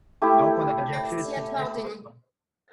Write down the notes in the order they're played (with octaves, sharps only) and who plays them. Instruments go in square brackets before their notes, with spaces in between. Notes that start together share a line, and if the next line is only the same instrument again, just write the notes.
[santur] A3 E4 G4